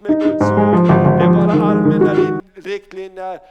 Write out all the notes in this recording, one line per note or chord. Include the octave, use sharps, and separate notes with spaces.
D#4
D#4
G#2
G#3
F3
G#1
G#1
F3
G#3
D#3
G#3
D#3
F#4
F#4